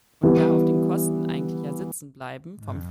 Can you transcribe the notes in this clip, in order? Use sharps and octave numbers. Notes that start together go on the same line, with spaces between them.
E3 G3 B3